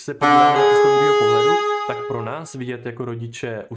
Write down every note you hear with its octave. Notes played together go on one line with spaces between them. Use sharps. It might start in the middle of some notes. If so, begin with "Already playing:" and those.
D3
G#4